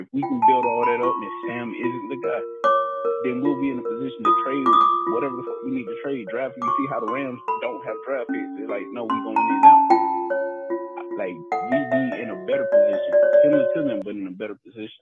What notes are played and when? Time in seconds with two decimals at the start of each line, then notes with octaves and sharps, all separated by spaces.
0.22 F4 G5
0.42 A5
0.63 F4 A#5
0.83 B5
1.03 F4 C#6
1.43 F4
1.84 F4
2.24 A#4
2.64 C#5 D6
3.05 A#4
3.45 F4
3.85 A#4
4.25 F4 D#6
4.66 F4 D6
4.73 D#6
4.81 D6
5.07 F4
5.47 A#4
5.87 A#4
6.27 C#5
6.62 D6
6.68 F#4 C#6
7.08 F#4 C6
7.48 A4 B5
7.88 A4
8.29 C#4
8.69 G4
9.10 C#4 C6
9.36 A#5
9.50 C#4
9.63 A5
9.90 F4 G5
10.30 C#5
10.70 F4
11.11 F4
11.52 A4 F#5
11.72 E5
11.92 C5 E5
12.12 D#5
12.32 F#4
12.53 C#5
12.72 F#4 D5
12.93 D#5
13.12 F#4 D5
13.23 C#5
13.33 D5
13.53 F#4 C#5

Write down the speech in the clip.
If we can build all that up, and Sam isn't the guy, then we'll be in a position to trade whatever the fuck we need to trade. Draft. You see how the Rams don't have draft picks. They're like, no, we going in now. Like we be in a better position, similar to them, but in a better position.